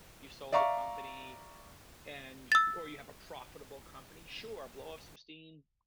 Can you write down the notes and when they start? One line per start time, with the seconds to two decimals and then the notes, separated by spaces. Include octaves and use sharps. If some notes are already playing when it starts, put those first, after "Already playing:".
0.52 D5 E5 F5 A#5 C#6
2.52 E6 A6